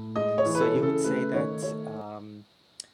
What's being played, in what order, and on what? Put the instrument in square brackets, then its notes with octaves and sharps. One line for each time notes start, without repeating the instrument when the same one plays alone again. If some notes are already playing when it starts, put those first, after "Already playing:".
Already playing: [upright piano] A2
G#3 D#5
C#5
E3
B4
A4
C#3
A4
A3 B4
D#3 C#5
A3 C#5